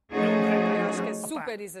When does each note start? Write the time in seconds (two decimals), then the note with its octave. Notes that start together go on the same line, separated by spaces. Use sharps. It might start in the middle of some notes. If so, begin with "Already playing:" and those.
0.11 F3 A3 C#4 D#4 F#4 G#4